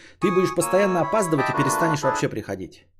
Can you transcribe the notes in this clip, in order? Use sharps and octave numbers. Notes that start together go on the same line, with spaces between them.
G#5 C#6 D#6
A#3 C#5 G#5 E6
E4 C#5 B5
D#5 E5 G5 A5 B5 D6
A3 A#3 D4 F4 F#4 B4
D4 E4 G#4 A4 B4